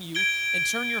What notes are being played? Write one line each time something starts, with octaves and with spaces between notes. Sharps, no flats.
G#6 D7 G7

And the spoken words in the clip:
you and turn your